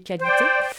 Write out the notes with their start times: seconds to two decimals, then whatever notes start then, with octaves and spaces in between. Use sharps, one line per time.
0.20 C5
0.24 G5
0.28 D5